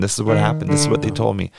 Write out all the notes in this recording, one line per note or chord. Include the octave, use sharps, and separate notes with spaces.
D#3
D3